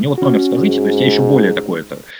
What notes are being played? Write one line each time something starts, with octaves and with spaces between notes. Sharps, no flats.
C#4 F#4
G#2